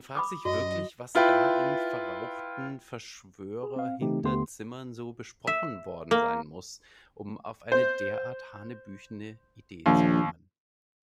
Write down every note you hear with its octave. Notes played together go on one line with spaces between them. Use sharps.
B5 D6 D#6
F#2 F#4 D#5
E4 F4 B4 G5 B5
G#4
C4 F5
C#3 E3 A3 C4 D#4 G4
D#2 D3 A3 B3 G4 C6
E5
A#3
C5
A#1 D#2